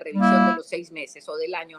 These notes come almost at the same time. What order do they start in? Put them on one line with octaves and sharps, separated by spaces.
G3 A#3 E4